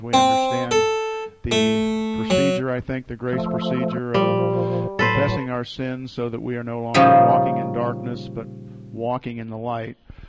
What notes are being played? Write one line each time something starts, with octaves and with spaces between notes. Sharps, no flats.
C4
A4
A3
F#3
F3 A3
A#2 F3 G3
A2 F#3 A4 B4 C5
A#2 C#3 F3 G3 D#4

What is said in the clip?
We understand the procedure, I think, the grace procedure of confessing our sins so that we are no longer walking in darkness, but walking in the light